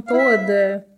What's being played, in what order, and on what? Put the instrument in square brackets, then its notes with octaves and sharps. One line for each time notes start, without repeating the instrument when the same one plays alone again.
[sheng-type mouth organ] F5
E4
E5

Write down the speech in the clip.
toda